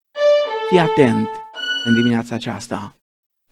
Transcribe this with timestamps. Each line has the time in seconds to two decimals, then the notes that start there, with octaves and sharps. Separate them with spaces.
0.18 D5
0.48 A4
1.57 F#6